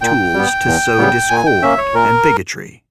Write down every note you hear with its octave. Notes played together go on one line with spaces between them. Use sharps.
A#2 G5
G3 B3
E2
C#3 G3 B3
A#2 G#5
G5
A#3 C#4 E5
C#5
A#2 A#4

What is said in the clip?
tools to sow discord and bigotry.